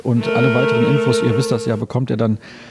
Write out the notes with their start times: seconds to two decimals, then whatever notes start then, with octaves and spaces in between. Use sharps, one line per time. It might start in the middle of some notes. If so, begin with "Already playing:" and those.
0.19 A3 A#4